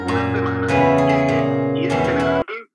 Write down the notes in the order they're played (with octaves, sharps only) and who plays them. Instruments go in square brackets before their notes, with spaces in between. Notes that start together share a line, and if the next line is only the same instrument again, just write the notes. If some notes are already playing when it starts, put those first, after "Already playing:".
Already playing: [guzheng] F#2 A#4
A#2
E2 C#3 E3 B4
G#4
G#4
A#2
E2 B2 C#4
C#4
E4